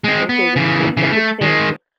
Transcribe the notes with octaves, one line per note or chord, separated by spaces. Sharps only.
G#3 C4
B3
C#3 E3
C#3 E3
A3
D#3 G#3